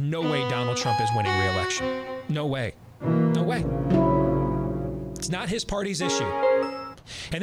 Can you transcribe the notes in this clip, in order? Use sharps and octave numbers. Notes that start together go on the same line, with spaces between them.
B3
G#5
F#4
C4
B2 E3 A#3
A#1 A#2 C#3
F#3 E4
C#4 G#4 A#4
C5
E6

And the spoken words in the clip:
no way Donald Trump is winning re-election. No way. No way. It's not his party's issue. And